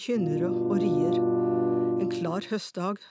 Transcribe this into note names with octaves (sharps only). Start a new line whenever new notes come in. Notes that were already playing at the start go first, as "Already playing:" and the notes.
G2 B2 D4 F4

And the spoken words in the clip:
kynnere og rier. En klar høstdag